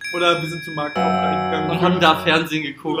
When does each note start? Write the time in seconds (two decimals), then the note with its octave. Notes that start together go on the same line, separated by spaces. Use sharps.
0.01 G#6 D7
0.96 F#2 B4 F5 F#5 E6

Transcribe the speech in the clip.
Oder wir sind zum Marktkauf reingegangen Und haben da Fernsehen geguckt.